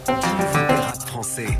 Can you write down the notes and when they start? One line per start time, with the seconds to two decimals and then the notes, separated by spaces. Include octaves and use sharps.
0.08 C4
0.23 F2
0.39 G3
0.55 D3
0.69 C4